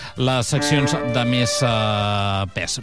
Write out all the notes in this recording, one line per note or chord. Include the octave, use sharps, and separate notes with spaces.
D3
D5